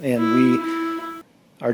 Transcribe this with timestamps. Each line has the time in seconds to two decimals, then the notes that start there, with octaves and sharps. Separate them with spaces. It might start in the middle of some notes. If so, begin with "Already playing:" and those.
0.18 E4
0.61 E4